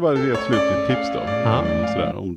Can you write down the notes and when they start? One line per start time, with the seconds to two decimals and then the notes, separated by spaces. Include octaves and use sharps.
0.15 A3 C#4 G#4 A4
0.35 C#5
0.53 D5
0.90 F5
1.27 D5
1.65 G#2 F3 A3 D4 D5
1.83 F5